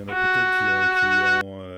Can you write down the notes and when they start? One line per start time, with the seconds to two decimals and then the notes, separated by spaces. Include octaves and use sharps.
0.12 F#4